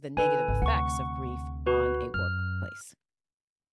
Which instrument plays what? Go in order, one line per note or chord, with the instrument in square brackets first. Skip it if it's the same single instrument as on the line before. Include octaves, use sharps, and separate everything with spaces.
[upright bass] D#3 [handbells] A4 B4 G#5
[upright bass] G#1 C#2
[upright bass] D2 C3 [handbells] F#5 C#6
[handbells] F#4 B4
[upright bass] F#2 [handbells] F6